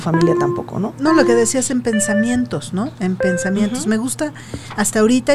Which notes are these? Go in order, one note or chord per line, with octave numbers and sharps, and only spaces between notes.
E4
F4
F4
D5
C5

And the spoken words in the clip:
familia tampoco, ¿no? No, lo que decías en pensamientos, ¿no? En pensamientos. Me gusta, hasta ahorita